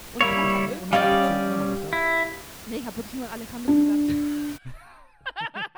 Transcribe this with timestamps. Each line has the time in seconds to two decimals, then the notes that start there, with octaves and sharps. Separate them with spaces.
0.21 G3 A#3 E4 C#5
0.93 G3 C#4 G4 D5 D#5 F5
1.93 E4
3.68 D4